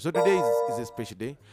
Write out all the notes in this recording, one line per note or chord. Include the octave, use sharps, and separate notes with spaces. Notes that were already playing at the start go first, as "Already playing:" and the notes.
A#4 D5 F5 A5 B5